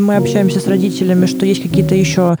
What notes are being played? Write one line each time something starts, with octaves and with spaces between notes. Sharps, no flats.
C#3 F#3 A#3 F4 A#4
C3 F#3 C4 D#4
C3 F#3 C4 D#4
C#2 C3 D#3 F#3 C#4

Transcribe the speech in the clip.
мы общаемся с родителями, что есть какие-то еще